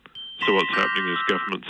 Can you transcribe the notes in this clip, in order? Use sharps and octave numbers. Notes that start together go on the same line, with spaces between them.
G7
C6 A#6 B6 E7 F7 G7
C6 D6 F6 G6 A#6 F7
E6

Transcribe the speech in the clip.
So what's happening is governments